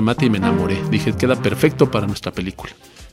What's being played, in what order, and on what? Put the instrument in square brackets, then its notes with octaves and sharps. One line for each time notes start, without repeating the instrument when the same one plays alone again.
[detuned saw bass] D#3
F3
[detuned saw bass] D#3 [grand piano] A#3
[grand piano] G3
[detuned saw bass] F2
G2
A#2
C3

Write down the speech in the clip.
mate y me enamoré. Dije, queda perfecto para nuestra película.